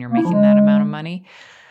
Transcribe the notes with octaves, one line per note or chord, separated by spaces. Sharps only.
A#3
E4
F3
G#3